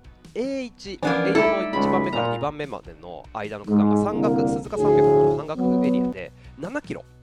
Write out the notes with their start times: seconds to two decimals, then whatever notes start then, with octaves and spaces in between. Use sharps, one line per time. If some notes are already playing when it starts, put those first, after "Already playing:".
1.03 E3 F3 A#3 B3 C#4 D4
1.35 G3 A3 D#4 E4 G4 A4
1.73 C#2 B5
2.13 A#2 A#5
3.68 G#2 G#3
4.12 C2 D3 A#3
4.77 D2 A2 F3 G#4
5.56 F#3 B3